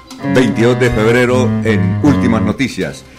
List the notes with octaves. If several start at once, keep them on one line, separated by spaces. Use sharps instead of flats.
C#3
B2
A2
G#2
F#2